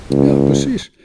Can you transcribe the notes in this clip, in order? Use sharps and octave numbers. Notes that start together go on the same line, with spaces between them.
C#2